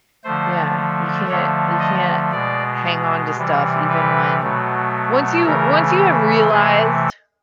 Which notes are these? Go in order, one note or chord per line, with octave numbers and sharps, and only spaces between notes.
D3 F3 A3 C5
D3 F3 A3 C#5
D#5
B2 G#3 D5
C3 E3 G3
B4
B2 F#3 A3
C#3 E3 A3 A#4
C3 E3 A3 G#4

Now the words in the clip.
yeah, you can't you can't hang on to stuff even when once you once you have realized